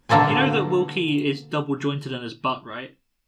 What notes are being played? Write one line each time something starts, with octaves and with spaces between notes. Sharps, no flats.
B2 D3 A#3 A4 C5 G#5